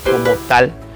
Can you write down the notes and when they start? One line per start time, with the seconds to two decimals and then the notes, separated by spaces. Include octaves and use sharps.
0.05 E4 G4 B4 C5
0.25 B4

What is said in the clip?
como tal,